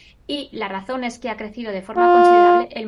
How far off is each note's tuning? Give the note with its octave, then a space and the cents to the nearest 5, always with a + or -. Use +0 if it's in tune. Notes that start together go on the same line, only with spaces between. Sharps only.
F4 +15